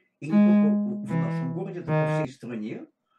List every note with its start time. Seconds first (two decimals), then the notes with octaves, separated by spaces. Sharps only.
0.30 G#3
1.09 E3
1.88 D#3